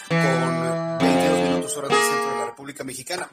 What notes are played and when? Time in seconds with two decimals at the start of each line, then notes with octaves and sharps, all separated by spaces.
0.11 E3
1.00 F2
1.90 A#3 G#4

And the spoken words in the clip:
con 22 minutos hora del centro de la República Mexicana.